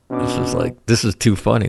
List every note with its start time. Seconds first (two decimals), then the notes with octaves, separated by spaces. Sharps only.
0.11 B2 C#4 D4 D6